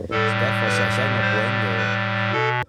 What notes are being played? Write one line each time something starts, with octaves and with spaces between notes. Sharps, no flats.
A2 G3 A4
B4
C5
B4
B2 A4